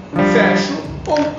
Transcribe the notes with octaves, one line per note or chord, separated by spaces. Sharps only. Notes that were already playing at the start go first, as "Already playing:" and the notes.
D3 F3 G3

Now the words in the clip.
fecho ou